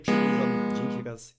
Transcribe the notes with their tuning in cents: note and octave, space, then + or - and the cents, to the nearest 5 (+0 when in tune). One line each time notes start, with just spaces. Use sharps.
F3 +0 G#3 -20 B3 -40